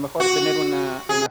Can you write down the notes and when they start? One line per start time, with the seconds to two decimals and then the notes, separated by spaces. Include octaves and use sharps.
0.20 F#4
1.09 G#4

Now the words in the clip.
mejor tener una, una